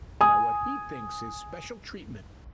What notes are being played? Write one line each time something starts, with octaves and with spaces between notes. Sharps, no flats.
G#5 D#6